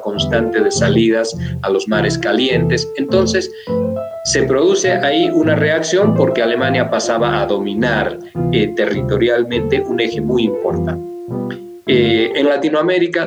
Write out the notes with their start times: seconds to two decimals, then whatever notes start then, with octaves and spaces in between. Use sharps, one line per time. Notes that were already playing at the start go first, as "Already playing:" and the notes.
0.16 E2 D3 G3 B3 E5
0.31 A4
0.45 F4
0.59 G4
0.74 F2 C3 E3 A3
1.32 E2 C3 F3
1.91 C2 C3 E3 F4
2.06 E4
2.21 F4
2.35 G4
2.50 E2 C3 E3 B3 A4
3.09 E2 B2 A3 C4
3.67 G2 F3 A3 C4 B4
3.82 C5
3.96 E5
4.11 E5
4.25 C2 C3 G3
4.84 B2 G3 C4 F5
5.04 F5
5.23 E5
5.43 A2 E3 B3
6.01 A2 E3 G3 B3 D5
6.16 C5
6.31 E5
6.45 E5
6.60 A2 E3 B3 F5
6.75 E5
6.89 D5
7.04 F4
7.18 D2 D3 G3 C4 F4
7.77 D2 D3 G3 B3
8.35 D2 C3 E3 B3 F4
8.94 D2 C3 G3 C4
9.52 E2 D3 G3 C4 A4
9.72 G4
9.86 E4
9.91 F4
10.11 D2 D3 A3
10.45 B4
10.54 A4
10.62 G4
10.69 F2 E3 G3 B3 F4
11.28 B2 G3 B3
11.87 G2 D3 A3 E4
12.01 F4
12.16 G4
12.31 A4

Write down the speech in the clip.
constante de salidas a los mares calientes. Entonces, se produce ahí una reacción porque Alemania pasaba a dominar eh, territorialmente un eje muy importante. En Latinoamérica